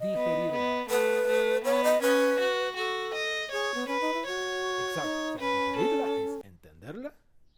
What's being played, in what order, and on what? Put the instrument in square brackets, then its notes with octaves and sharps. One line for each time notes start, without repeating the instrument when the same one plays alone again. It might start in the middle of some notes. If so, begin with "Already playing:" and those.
Already playing: [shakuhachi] D#5
[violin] B3
B3
[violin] A3 [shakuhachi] B4
[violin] A3
[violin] B3 [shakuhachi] C#5
[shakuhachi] D#5
[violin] C#4 [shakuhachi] B4
[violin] F#4
[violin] F#4 [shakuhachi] A4
[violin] D#5
[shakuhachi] G#4 [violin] C#5
[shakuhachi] B3
[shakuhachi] C#4 [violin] B4
[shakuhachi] D#4
E4
[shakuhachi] F#4 [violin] C#5
[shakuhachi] D#4
[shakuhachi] C#4 [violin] B4
[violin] A4